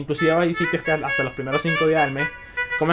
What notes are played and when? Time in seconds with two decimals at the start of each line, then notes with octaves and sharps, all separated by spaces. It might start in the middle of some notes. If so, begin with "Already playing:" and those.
0.19 A4
0.55 A4
0.64 B4
0.86 C#5
1.08 C#5
1.52 D5
1.67 C#5
1.75 D5
1.97 C#5
2.19 B4
2.57 B4
2.71 B4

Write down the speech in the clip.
inclusive hay sitios que hasta los primeros cinco días del mes, ¿cómo